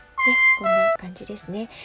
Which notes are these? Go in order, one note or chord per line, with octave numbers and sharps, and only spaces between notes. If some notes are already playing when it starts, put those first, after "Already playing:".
C6
E5